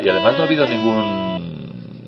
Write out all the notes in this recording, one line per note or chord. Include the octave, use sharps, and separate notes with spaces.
E4
C#4
D4
E4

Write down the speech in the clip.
Y además no ha habido ningún